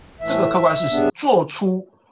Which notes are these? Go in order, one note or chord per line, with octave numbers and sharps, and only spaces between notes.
A2 E3 A3 E5
C#3 G3 B3 D4